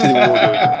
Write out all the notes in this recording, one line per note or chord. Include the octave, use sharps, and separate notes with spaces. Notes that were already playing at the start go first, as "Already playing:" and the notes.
Already playing: F#5
E5
F#5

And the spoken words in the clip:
Y digo, uy, uy,